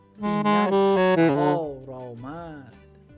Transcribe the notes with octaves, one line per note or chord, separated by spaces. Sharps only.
G#3
G#3
F#3
G3
F#3
E3
C#3
D3